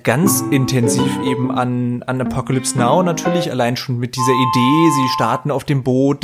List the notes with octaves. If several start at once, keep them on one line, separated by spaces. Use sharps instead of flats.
A2 C3 C#6
G3 C#4 A4
G2 C3 A#4 B5 F#7
A4 B5
C3
A#3
C4
D#3 G#3
E4 G4 C5 F#5
A5 C6